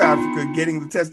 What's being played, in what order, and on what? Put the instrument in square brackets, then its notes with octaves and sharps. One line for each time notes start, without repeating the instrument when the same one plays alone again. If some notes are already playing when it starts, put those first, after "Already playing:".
[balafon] B3 D4 D#4 F4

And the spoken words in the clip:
Africa getting the test